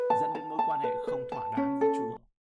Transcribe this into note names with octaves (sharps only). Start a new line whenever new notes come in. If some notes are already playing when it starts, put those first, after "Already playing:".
Already playing: B4
A5
A5
A5
B4
B4
A5
C#4
A4